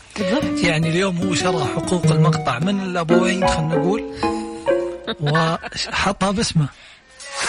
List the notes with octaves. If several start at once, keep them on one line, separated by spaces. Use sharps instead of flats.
C#5
D4
D#5
D4
F#4
E4
D#4
D#3
F#5
B3
A#3 F4 F#4 C5 D#5 F6
C#5 F#5 G#5 B5
C#4 A4 C5
A3 E4 A#4 G#5 C6
F4 C5 C#5 A#5
C#6 F#6 G6 A6